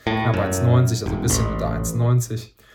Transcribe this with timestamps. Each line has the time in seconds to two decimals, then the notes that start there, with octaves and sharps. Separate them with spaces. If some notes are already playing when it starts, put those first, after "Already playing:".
0.07 A2
0.34 F#2
1.06 D#1
1.30 A1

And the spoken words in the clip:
knapp 1,90, also ein bisschen unter 1,90.